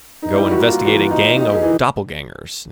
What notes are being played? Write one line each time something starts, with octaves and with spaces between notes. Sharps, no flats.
D#4
G3 E4
F#4
A#3
F4
E3 F#4
D#4
D#4 G4
G#4
E3